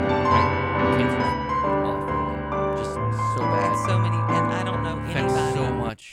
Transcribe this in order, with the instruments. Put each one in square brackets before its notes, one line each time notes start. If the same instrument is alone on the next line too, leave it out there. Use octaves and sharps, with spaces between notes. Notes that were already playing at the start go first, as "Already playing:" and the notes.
Already playing: [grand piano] F#1 E2 C3 G3 D4
A5
C6
F#1 B5
E2 C3 G3 D4
D2 B5
C6
D3 G3 D4
D2 C6
D3 G3 D4 D6
A1 C6
C6
A2 E3 B3 D4 B5
B5
C6
A1 D6
A2 E3 B3 D4 C6
D2
C3 G3 C4
D2